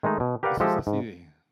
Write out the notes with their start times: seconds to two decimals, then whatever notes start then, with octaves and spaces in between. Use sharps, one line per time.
0.03 D#3 G#3 A3 D#4
0.20 B2
0.43 G4 A#4 B4 D5 F5 F#5
0.60 F3 G#3 G4 A4 D#5 E5
0.87 G#2